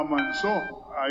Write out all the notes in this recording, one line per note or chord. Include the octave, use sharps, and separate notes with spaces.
G5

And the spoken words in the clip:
amansó a